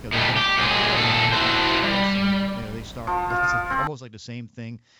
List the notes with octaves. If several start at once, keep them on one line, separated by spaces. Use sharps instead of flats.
A#2 D#3 G3 A3
G4
A#2 D#3 F#3 G#3 G#4
A#2 D#3 A4
E4 F#4 A4 C5
G3
F3
F4
C4